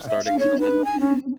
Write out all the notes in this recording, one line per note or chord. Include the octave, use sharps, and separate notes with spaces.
E5
F5
C#5
B4
G#5
C#4